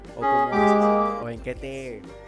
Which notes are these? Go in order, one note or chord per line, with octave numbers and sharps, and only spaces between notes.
C#4 G#4
G#3 G4 D6
A#3